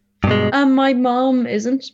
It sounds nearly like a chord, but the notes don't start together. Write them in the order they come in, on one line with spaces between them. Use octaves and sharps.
G2 B2 G#3